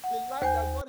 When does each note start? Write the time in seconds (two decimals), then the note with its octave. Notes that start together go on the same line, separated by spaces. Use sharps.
0.04 F#5
0.42 D#2 C5 G#5 G6